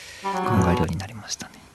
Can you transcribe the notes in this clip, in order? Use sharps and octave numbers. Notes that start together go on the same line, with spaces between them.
G3
F#3
F#3
B2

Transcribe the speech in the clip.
考えるようになりましたね。